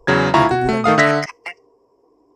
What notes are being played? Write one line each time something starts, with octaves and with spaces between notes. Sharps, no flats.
E2 C#3 F#3 G#6
D2 E4 F4 A#5 C#6
F#4
A3
D#3 A3 F5 D#6
D3 E5 A#6 B6